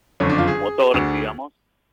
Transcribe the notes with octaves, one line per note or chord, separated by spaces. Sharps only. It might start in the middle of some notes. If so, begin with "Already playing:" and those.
F#1 F2 D3 C#4
D4
F4
G#4
D2 D3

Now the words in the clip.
su motor, digamos,